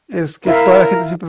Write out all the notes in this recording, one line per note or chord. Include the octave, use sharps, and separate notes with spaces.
E4 A#4 E5 F5